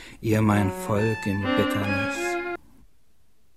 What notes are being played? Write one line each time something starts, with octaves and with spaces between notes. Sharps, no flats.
F#3
A5
C4 D4
C#4 G#5
F4